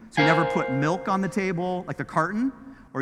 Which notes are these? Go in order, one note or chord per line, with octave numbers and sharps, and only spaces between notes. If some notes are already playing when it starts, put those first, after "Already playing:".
A#4 C5 F5 G#5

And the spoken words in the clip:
So you never put milk on the table, like the carton, or